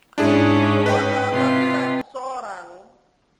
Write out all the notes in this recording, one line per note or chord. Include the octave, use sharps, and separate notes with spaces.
G#2 C#4 D4 E4 G#4
B4 D#5 G5
C3 F4